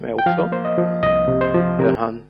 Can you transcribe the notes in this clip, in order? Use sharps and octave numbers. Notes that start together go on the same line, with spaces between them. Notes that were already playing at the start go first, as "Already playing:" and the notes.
G5
F3 F5
A#3 C5
D#5
F3
C2 D#5
C3
C5
F3
C3 A#4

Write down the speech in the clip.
med också. Där han